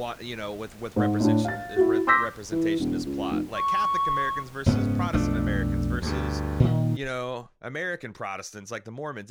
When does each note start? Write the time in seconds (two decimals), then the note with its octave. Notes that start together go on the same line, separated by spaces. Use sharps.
0.96 G#2
1.20 A2 D4
1.45 F5 A6
1.76 E4 F#4
2.07 C6 D6 E6 G6 A#6 B6
2.52 E3
2.79 E1
3.05 C#2
3.31 F1
3.54 C#6
4.66 F#1 G#2 B3 C#4
5.13 B1 F2 A3 D4
6.02 D2 G2
6.60 A#2 D#3